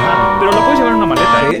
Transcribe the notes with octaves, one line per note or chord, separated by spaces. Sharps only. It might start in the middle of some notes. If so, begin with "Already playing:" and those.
Already playing: A#2 G3 A#3 F#4
E4
A#2 A#3 D4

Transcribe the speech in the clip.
Ajá, pero la puedes llevar en una maleta, ¿Sí? ¿eh?